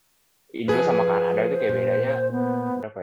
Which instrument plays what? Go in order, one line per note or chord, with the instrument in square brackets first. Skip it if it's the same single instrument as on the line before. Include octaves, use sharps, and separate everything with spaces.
[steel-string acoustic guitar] F3 G#4 B4
[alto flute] C5
[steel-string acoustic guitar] A#2
[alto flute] B3